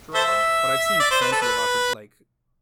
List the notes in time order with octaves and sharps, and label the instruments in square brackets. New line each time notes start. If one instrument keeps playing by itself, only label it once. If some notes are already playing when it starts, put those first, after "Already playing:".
[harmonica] A4 C5 E5
D5
C5
B4
A4
B4